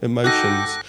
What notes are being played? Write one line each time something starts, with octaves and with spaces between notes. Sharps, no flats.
D#4 F#4 A4 G5 D6 F#6 A#6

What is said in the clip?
emotions.